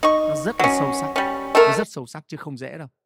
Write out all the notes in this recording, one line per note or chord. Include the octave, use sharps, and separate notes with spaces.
D#4 C#6
F#3 C#4
G3 C#4
A3 A4 A#4